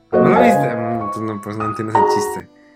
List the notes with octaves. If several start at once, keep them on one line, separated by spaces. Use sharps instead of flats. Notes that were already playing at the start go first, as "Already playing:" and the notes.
F#3 A#3 F#4 C5 D#5
B4 C5 D#5 F5 G#5
C#6
D#6
F#4 G#4 A#5